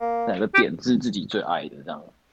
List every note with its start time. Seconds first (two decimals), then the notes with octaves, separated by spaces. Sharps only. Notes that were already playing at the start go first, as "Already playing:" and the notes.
Already playing: A#3
0.54 G4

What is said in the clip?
哪个点是自己最爱的这样，